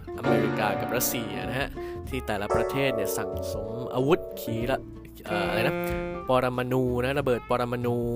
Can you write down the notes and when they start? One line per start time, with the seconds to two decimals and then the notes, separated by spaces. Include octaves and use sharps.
0.23 C#3 A#3 B3 D4 F4 F#4
2.50 F#4 A4 A#4 C#5 D5 E5
5.31 F3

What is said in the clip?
อเมริกากับรัสเซียนะฮะที่แต่ละประเทศเนี่ยสั่งสมอาวุธขีละอะไรนะปรมาณูนะระเบิดปรมาณู